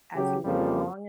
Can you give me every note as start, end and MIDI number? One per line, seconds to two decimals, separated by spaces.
0.15 0.37 49
0.15 0.37 54
0.15 0.37 67
0.45 0.84 41
0.45 0.84 49
0.45 0.84 53
0.45 0.84 55
0.45 0.84 58